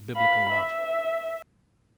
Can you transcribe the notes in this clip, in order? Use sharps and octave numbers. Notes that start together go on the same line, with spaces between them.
F5 B5
E5